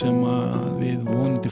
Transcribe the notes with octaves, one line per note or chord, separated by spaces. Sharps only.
A2 F3 B3 B4
A2 F3 B3
A2 F#3 A3 C#5
C#5